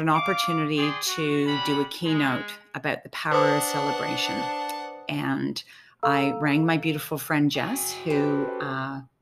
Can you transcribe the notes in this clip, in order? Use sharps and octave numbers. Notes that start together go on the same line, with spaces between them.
F5 D6
G#4 D5 G5 C6 D#6
F#4
G3 C#4 F#5 B5
G#3
D4 B4 C5 F#5 A5 D#6
A4 F5 A#5 E6
F#4 G5 G#5
C#4 G4 A4 B4 C5